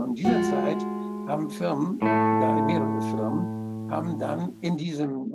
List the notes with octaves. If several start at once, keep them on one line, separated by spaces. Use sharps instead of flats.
G#3 F4 F#4
A2 A3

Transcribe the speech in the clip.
Und in dieser Zeit haben Firmen, da mehrere Firmen, haben dann in diesem